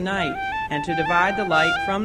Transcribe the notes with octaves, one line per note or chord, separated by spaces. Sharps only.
F5
G5
A5
A5
G5
A5
G5
F5
G5